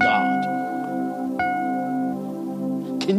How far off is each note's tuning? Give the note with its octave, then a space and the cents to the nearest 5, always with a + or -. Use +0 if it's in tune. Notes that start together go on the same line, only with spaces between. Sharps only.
F#5 -25
F#5 -30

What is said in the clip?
God. Can